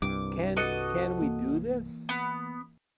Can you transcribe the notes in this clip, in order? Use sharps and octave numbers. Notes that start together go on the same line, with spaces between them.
C2 G2 D6
F#4 A4 B4 D#5 D6
E3 A#3
B3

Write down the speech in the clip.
can, can we do this?